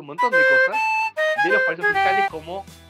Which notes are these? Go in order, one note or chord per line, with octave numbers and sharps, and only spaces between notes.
B5
C5
A5
D#5
G#5
C5
G#4
G4